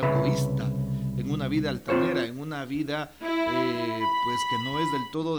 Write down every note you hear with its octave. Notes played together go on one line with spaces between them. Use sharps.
C2 C#3 B4 C#5 E5
C4 F4 C5 C#5
E4
B5